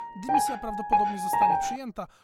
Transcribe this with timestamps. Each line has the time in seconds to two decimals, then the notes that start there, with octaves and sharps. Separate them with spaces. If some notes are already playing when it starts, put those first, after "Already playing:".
Already playing: A#5
0.29 G5
0.34 G#5
0.92 G#5
1.33 A#5
1.42 G#5
1.50 G5